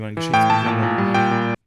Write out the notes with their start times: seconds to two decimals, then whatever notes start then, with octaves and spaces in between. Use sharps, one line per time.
0.17 E3
0.34 A2 G5
0.50 A2 A5
0.66 A#2
0.83 A#2
0.98 G3
1.14 A#2 G5
1.31 A#2